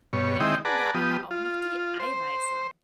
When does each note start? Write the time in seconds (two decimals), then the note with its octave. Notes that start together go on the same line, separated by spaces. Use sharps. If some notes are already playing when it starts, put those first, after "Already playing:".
0.13 G2 B2 C#5
0.40 D#3 G#3 C4 E4 D#5 G5
0.65 G#4 B4 D5 F#5 A5 A#5
0.95 F3 B3 G4 D#6
1.31 F4
2.00 C5